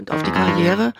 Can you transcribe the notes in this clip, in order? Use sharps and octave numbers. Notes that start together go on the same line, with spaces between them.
D#3
E2
F#2
G2